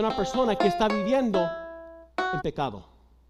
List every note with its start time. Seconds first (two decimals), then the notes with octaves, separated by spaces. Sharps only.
0.10 C4
0.34 C4
0.60 F4
0.90 C#5
1.34 E4
2.18 F#4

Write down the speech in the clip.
una persona que está viviendo en pecado